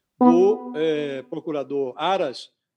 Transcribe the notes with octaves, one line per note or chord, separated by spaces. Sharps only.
B3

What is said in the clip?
do é, procurador Aras